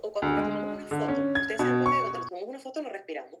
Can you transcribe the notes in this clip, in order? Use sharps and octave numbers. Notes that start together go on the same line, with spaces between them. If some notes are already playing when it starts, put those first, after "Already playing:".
D2
G#3
D3
C#4
G#6
B2
C#6